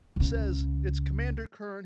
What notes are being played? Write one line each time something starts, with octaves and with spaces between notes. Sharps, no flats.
C#2 C#3